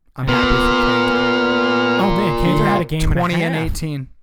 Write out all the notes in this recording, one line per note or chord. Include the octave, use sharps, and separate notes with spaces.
A#2 B3 F6